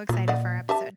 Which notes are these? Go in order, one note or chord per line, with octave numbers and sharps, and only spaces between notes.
A#2 F#3
D5 D#5 F#5
G4 E5 A5